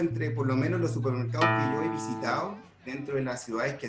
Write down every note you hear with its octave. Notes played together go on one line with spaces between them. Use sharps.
A#2
A2